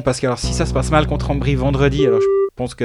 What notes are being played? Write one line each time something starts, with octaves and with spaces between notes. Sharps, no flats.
B1
G4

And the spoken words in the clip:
Parce que alors, si ça se passe mal contre Ambry vendredi, alors je pense que